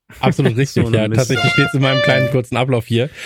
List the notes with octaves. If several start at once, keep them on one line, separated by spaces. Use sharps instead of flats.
F5
D5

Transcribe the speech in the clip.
absolut richtig. So ja, Mist tatsächlich steht es in meinem kleinen kurzen Ablauf hier.